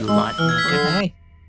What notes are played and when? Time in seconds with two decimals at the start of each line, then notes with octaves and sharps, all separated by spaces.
0.08 G#3 E6
0.38 E3 F6
0.49 G#6
0.58 B6
0.68 D3 C7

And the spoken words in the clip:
light Well, magic? hey,